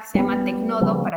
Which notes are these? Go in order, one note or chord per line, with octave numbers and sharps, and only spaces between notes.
G3 B3
C#3 F3 G3 B3